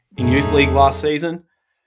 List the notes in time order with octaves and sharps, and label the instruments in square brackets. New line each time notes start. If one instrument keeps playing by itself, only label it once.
[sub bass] F#2 [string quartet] F#3 A3 D#4 G#4
[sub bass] E2
E2